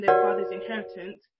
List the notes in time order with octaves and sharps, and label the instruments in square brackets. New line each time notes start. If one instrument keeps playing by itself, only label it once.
[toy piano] F#4 G4 A#4 C#5 D5 F#5